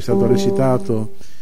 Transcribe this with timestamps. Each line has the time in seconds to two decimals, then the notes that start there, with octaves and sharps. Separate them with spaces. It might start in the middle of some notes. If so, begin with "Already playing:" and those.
0.11 G3
0.29 G3